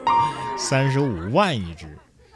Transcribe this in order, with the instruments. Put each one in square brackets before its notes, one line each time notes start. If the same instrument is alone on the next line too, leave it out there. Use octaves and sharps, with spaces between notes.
[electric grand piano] A#5 C6 D6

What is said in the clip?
三十五万一只，